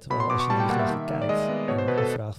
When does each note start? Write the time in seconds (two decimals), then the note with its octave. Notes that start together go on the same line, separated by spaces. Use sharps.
0.10 B2 B5
0.20 C6
0.30 B2 D6
0.40 C#6
0.50 G3 A5
0.60 G5
0.69 A#3 F#5
0.79 E5
0.90 D#3
1.09 D#3
1.22 D5
1.29 G#3 D#5
1.49 B3
1.68 B2 C#5
1.78 C5
1.88 B2 B4
1.98 A4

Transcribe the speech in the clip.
Terwijl als je naar die gedachte kijkt en afvraagt